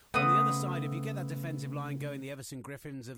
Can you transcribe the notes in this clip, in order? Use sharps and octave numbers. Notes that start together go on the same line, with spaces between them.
C#3 A3 B3 C4 D#6